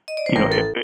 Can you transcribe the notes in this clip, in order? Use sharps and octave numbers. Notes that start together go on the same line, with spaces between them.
D#5
D5
C5
A1 A#4
A4